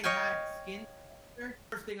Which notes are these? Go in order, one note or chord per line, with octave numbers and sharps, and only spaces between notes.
C#5 D#5 F5 G5 G#5